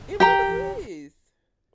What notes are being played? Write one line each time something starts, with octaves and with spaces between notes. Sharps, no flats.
G4 G5 A#5